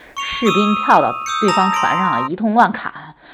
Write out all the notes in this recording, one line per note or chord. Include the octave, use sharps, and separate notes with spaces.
C#6 C#7 F7
C#6 D#6 E6 D#7
D#6 E6 G6 C#7
A5 A#5 D#6 A#6 F7
C6 D7